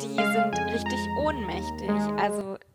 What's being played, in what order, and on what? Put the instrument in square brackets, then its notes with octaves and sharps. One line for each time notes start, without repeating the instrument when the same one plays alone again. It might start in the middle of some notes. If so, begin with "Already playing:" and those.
Already playing: [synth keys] C#3
G#3 F5
F2 G#5
G#3 A#5
D#2
D#2
G#3